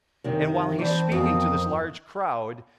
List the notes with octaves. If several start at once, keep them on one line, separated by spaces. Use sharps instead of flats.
F#2 C3 D#3
E3 C4 C5 D5 A5 B5
F2 B3 F#4 A#4 D#6